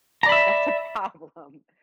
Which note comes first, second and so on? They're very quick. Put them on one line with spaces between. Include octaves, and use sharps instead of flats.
A#5 D5 B5 E5